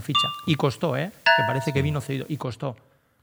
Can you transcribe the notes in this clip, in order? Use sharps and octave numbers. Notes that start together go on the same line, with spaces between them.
D6 F7
E5 A#5 F#6 G#6 A6 E7